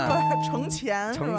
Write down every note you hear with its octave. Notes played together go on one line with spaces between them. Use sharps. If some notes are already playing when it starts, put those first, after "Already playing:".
D#3 A5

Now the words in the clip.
对，程前是程？